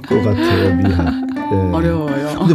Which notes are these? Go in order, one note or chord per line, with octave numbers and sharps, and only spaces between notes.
B3
C4
D4
D4